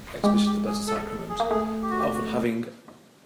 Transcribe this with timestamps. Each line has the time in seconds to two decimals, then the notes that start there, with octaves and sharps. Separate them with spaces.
0.24 G#3 G4
0.45 G4
0.66 G#4
0.87 A4
1.09 A4
1.29 G#4
1.40 A#3
1.51 A3 G#4
1.82 G4
1.90 F#4
1.98 G4
2.14 F#4